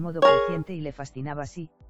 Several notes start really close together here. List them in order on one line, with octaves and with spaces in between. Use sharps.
C#5 A#4 G#4